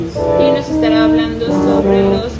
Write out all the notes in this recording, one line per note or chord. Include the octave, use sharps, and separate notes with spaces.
D4 E4 G#4 A4 B4 D5
D#4
D#3 F#3 G3 D4
B2 G3